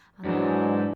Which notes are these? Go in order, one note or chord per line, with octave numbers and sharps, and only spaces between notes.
F2 G#2 E3 F#3 G#3 D4